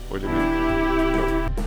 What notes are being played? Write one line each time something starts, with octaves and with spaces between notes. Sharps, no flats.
E3 B3 D4 E4 G4